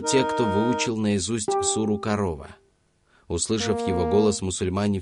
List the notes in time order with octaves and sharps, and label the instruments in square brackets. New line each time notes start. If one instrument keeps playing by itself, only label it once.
[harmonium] D#4 A#4
[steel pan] G4
[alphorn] A#3